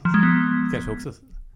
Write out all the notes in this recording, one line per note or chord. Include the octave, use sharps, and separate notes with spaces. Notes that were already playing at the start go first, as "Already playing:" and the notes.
F3
G#3
B3